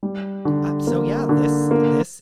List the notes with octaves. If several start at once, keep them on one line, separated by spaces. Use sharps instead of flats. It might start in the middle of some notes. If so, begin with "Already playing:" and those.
G3
D3
A#3
D3
A#3